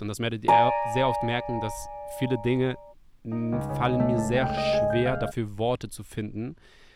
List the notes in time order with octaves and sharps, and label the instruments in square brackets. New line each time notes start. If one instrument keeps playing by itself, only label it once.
[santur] D5 G#5 A#5
[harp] D#4
C#2
C#3
D#5
A3
A4
G5
D#5
G#4
G6
F5